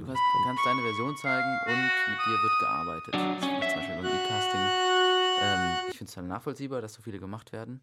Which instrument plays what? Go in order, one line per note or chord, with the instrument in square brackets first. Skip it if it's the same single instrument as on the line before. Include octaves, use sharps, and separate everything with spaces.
[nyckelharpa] B5
C#6
[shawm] F5
F#4
D#6
[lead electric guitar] F#3 D4
C#4
E5
[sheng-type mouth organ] F#4 F#6